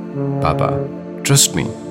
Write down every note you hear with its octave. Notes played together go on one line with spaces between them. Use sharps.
C#3